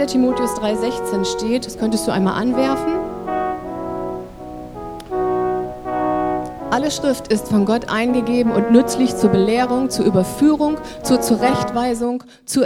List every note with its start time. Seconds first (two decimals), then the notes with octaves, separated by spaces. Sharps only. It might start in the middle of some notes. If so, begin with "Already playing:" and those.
Already playing: A#2 F#3
0.30 G#4 B4
0.67 A#2 F#3 F#4 A#4
1.41 A#2 F#3
1.78 E4 G#4
2.15 B2 F#3
2.51 E4 G#4
2.89 A#2 F#3
3.26 D#4 F#4
3.62 B2 F#3 C#4 E4
4.37 B2 F#3 D#4 F#4
4.74 E4 G#4
5.10 B2 F#3 D#4 F#4
5.85 B2 F#3 D#4 F#4
6.58 C#3 E3 C#4 E4
6.95 C#4 E4
7.33 C#3 F#3 B3 D#4
8.06 C#3 E3 A#3 C#4
8.44 A#3
8.81 A#2 F#3
9.18 A#3
9.54 B2 F#3 G#3 B3
9.91 G#3 B3
10.29 A#2 F#3
10.66 B3 D#4
11.02 A#2 F#3 A#3 C#4
11.39 G#3 B3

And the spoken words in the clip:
Timotheus 3,16 steht, das könntest du einmal anwerfen. Alle Schrift ist von Gott eingegeben und nützlich zur Belehrung, zur Überführung, zur Zurechtweisung, zur